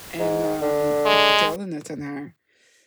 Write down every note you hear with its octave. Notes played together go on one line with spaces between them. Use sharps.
G#2
D3
G#3